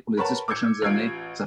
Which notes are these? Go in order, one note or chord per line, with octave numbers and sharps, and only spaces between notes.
A#4 B4 C#5 F#5 A5 B5
D6 E6 G6 G#6 C#7
A1 F4 G#6 C7 D7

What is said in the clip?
pour les 10 prochaines années. Ça